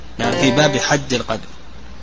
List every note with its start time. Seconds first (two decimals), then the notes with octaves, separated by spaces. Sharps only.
0.24 G2
0.32 F3
0.41 G3